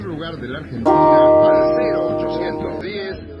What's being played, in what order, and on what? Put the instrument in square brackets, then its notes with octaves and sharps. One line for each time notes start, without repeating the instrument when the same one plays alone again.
[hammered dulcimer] D#3 F4 G4 A#4